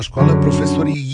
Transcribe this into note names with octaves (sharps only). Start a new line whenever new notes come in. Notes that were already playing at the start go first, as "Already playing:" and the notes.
F#2 D3 F#3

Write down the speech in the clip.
școală, profesorii